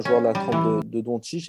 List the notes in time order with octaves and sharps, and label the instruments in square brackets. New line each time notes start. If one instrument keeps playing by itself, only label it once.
[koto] C#4
G3
E3